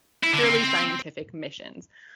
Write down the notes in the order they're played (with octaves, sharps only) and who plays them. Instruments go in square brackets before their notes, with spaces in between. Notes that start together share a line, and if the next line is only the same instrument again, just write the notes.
[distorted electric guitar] E4
D3
C4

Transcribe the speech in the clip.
purely scientific missions.